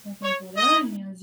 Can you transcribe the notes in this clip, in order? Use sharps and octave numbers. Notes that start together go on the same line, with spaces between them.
C#5
D#5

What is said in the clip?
contemporâneas,